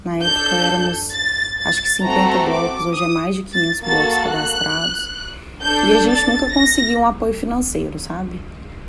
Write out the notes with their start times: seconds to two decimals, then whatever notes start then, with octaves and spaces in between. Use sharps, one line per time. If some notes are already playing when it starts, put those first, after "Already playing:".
0.22 D4 A4 G6
1.13 A6
1.57 A6
2.03 A3 C4 F#4 A4 A#5
2.48 D6
2.93 D#6
3.52 A6
3.82 A#3 F#4 A4 A6
4.27 F#6
5.62 D4 A4 G6
6.07 A6
6.52 A#6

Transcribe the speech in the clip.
Na época éramos acho que 50 blocos, hoje é mais de 500 blocos cadastrados. E a gente nunca conseguiu um apoio financeiro, sabe?